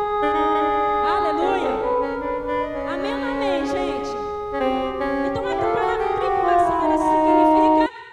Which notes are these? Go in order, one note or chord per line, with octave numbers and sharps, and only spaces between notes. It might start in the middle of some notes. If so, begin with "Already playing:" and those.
Already playing: G#4
D4
D#4
D#4
D4
C#4 A#4
C4 A4
C#4 B4
A4
C#4 A#4
D4 B4
B4
D4
D#5
C#4
D5
C#5
C5
G#4
C#4
C4 G4
F#4
G4
C#4
G4
E4
F4 A4
A#4
F#4 A4
G4 G#4
F#4 G4
F4
E4
D#4
E4
D#4 F#4
F4
F#4